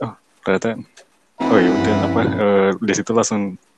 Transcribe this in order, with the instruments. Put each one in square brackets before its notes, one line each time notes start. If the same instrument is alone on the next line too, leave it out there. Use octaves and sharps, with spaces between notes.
[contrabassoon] F1 [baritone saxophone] E3 [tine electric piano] C4 [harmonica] E5 F#5 B5
[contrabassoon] C2 [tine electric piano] G2 F3 C#4